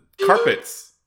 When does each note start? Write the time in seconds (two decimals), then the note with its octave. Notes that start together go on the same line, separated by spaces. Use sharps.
0.19 G4
0.34 A#4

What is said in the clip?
carpets.